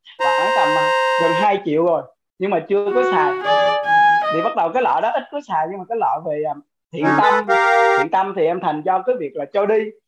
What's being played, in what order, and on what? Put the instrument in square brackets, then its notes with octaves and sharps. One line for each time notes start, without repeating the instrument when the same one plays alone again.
[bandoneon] C5 A#5
[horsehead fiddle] F#4
G#4 D5
G#5
D#5
[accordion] D3 C#4 D#4
A4 B4
G4 A#4 F5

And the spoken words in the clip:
khoảng tầm à, gần 2 triệu rồi, nhưng mà chưa có xài. Thì bắt đầu cái lọ đó ít có xài, nhưng mà cái lọ về à, thiện tâm. Thiện tâm thì em thành cho cái việc là cho đi.